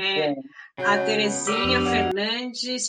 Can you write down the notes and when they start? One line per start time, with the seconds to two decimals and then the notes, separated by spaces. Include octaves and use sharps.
0.78 C#3 F#3 G6
1.23 B3
1.47 G3 G4 A#4 E6 D#7 F7
1.64 F2 B3 D4 B4
1.86 A#4 D5 F#5 E6 G#6